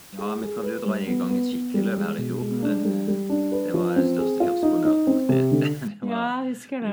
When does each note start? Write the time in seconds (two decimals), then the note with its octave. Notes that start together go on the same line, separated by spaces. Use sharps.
0.19 G#4
0.42 G#4
0.63 B4
0.85 G3
1.07 B3
1.30 B3
1.52 B3
1.74 G3
1.96 G#3
2.18 B2
2.41 G#3
2.63 D4
2.85 G3
3.08 G3
3.29 D4
3.52 B4
3.74 F3
3.96 C4
4.18 G#4
4.40 F4
4.63 D#4
4.85 D#4
5.07 C4
5.29 C3
5.51 D3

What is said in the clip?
Ja, vi prøvde å dra i gang et skikkelig løp her i fjor. Eh, Det var den største fiaskoen jeg har vært borti. Det var, Ja, jeg husker det.